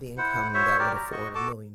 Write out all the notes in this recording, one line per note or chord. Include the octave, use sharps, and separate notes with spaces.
E4 C5 F#5
F#4 C5 C#5 E5
G4 A#4 D5
A#5
F#4 D#5 C#6
F#4 A4 A5 D6